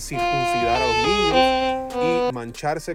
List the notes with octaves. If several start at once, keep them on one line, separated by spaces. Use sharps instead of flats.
F4
A4
G#4
C4
B3